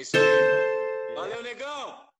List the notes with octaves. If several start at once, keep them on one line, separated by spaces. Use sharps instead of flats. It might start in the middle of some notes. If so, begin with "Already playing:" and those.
A4 C5